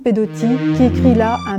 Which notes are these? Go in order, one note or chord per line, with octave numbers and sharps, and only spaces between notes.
D#3
F2
D6